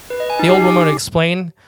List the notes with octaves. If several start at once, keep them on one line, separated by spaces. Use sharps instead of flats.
B4
D#5
G#5
D#4
G4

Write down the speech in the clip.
The old woman would explain